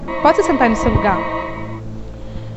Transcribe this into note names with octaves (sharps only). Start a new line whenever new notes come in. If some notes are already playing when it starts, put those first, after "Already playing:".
E4 C5 D#5 A#5 B5 C#6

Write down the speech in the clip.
Pode se sentar aí no seu lugar.